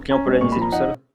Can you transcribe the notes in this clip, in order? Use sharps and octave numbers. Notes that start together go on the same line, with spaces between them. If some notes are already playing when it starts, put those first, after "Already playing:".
C#4 A#5
G#3
A#2 C#6
F3 B5
A#5
D#4 F#5